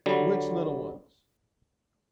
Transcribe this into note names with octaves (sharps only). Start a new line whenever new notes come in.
D3 F#3 G3